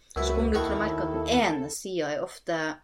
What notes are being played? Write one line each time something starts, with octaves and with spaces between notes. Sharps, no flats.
C#2 F#2 E4 F#4 B4 E5
D#2 D#3 E4 F#4 A4 C#6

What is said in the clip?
så kommer du til å merke at den ene sida er ofte